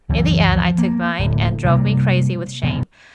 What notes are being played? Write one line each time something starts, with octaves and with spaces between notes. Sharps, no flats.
C#2 F#2 E3
F3
A#3
D1
C3 G3 A3 A#3
B2 D#3 G#3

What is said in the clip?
In the end, I took mine and drove me crazy with shame.